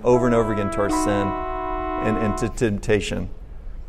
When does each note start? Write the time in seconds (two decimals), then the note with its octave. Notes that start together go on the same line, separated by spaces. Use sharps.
0.12 E4
0.89 D#4 F#4 E5 B5 C6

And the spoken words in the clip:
over and over again to our sin and, and to temptation.